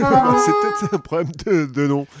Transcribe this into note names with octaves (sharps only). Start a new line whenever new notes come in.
C#4
C4
B3
G#4